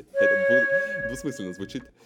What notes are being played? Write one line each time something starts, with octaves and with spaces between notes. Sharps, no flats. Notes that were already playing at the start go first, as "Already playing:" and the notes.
C#5